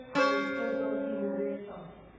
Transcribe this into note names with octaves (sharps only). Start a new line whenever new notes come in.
C#4 C5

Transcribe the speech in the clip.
à l'épreuve dans une mauvaise sens